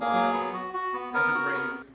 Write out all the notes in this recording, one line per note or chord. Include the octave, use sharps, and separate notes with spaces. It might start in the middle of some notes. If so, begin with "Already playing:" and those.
Already playing: A#3 G#4
F#3
B3
F#4
F#4
B3
B3 A#4
F#4
B3